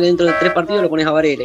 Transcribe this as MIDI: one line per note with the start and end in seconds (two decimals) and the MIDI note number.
0.27 0.51 73
0.27 0.52 75
0.27 0.51 76
0.27 0.51 79
0.68 0.82 56
0.68 0.85 75